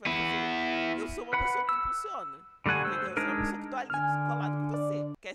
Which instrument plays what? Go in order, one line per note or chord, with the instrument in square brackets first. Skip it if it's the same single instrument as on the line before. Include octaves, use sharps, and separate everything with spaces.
[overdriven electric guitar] B3 E4
[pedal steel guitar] B4 F#5 B5
E6
D3 G3 A3 F#5 G#5
C5 E6
G#3 D4 D#4 A#4
[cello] D3 [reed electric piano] G#5 F6
[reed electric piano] D5